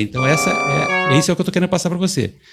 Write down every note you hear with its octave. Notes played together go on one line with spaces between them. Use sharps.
C#3 G3 B3 D6
F#3 C#5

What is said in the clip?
Então, essa é, isso é o que eu estou querendo passar para você.